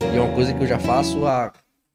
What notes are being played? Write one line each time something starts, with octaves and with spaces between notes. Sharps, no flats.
E2 C#3 F#3 A#3 C#4 E4 A#4
E4 E5